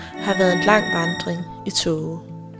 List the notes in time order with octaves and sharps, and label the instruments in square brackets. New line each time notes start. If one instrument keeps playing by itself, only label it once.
[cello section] F3 D4 F#4 [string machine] A#6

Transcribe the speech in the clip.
har været en lang vandring i toget.